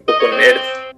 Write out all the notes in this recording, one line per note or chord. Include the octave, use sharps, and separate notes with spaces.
D#5
C#5
C4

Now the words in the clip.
poco nerd